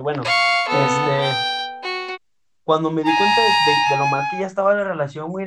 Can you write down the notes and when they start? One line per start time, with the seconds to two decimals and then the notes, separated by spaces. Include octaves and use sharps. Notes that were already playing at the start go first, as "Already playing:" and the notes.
0.24 F5 C#6
0.68 B3 A4
1.20 G5
1.83 F#4
3.06 G#5 A#5